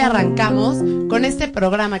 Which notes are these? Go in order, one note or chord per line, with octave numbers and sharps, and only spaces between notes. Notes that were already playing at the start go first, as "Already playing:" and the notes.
Already playing: A#3
C3
C4
F3
C#4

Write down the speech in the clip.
arrancamos con este programa